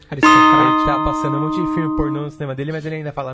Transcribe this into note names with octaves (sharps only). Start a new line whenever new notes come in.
D#4 C6 D#6